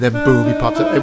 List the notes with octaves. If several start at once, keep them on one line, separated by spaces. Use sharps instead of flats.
D4
D#4
E4
D#4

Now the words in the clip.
then boom, he pops out. It